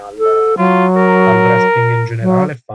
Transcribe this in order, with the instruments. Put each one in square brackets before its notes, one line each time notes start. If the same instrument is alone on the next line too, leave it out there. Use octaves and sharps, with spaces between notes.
[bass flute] A4
[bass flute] F#3 [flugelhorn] F4
[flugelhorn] A#4
[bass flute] F#3